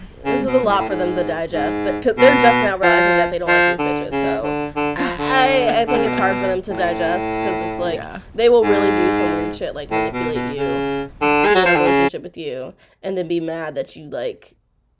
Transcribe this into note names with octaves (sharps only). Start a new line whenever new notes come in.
C#3
B2
A2
A2
G#2
G#2
B2
F3
F3
D3
C#3
D3
D3
F3
D3
D3
C#3
B2
A2
G#2
A2
B2
B2
C#3
D3
G#3
F#3
F3
D3
C#3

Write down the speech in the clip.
this is a lot for them to digest. They're, 'cause they're just now realizing that they don't like these bitches. So I, I think it's hard for them to digest because it's like Yeah. they will really do some weird shit like manipulate you, be in a relationship with you, and then be mad that you like